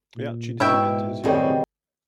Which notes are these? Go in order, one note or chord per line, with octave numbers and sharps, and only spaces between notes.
A#2
G#2 B2 E4 E5 G5
F#1 D#3 G3 B3 C4 G#4 C#5